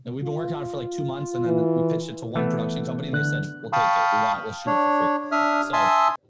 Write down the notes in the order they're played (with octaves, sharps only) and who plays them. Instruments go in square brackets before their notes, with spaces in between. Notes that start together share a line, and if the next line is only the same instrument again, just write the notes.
[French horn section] F4
[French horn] E3
[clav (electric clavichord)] E3 A3 B3
[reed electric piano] D3 F#6
[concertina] F5 G5 A5 B5 C#6 D#6
D4 C#5
D4 E5 D#6 F6
E5 G#5 A5 C6 D#6 E6